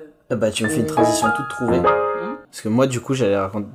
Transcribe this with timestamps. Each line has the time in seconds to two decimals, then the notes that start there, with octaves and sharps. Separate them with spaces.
0.64 D#3 A6
0.97 D#4 E4 A4 D#5 G#5
1.22 G#5 D#6 F6
1.68 F2 F4
1.84 G#4 C5 D5 A#5 D#6 F6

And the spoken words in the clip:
bah, tu me fais une transition toute trouvée. Hmm. Parce que moi, du coup, j'allais raconter.